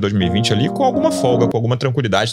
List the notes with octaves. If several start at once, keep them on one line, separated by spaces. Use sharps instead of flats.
A#2 F5
G3
F#2 D#5
E5
C#3 F#3 A3